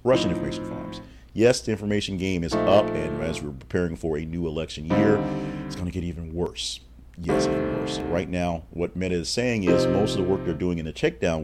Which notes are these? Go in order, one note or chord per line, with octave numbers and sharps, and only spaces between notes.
A2 F3 C4 D#4
A#2 F3 A3 D#4
D#2 D3 G3 C4 D#4
C2 C3 D#3 A3 C4
C3 F3 C4 D#4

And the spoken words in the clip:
Russian information farms. Yes, the information game is up, and as we're preparing for a new election year, it's going to get even worse. Yes, even worse. So, right now, what Meta is saying is most of the work they're doing in the checkdown